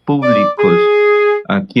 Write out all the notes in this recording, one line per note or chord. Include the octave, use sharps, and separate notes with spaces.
D5
G#4